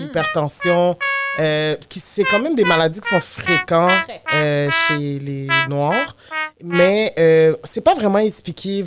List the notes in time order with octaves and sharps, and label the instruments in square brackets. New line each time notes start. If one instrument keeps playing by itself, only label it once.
[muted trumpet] D#5
C#5
C#5
C5
B4
A#4
F#4
E4
D#4
E4
E4
E4
D#4
C#4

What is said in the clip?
l'hypertension, euh, c'est quand même des maladies qui sont fréquentes euh, chez les Noirs. Mais euh, c'est pas vraiment expliqué Mhm.